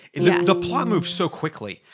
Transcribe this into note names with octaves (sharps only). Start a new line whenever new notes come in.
F3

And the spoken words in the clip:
The, Yes. the plot moves so quickly.